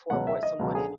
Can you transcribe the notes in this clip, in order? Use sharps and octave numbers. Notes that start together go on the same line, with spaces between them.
C#2 B2 F#3 F#5
E5
D#5
C#2 B2 F#3
G#4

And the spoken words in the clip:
for brought someone in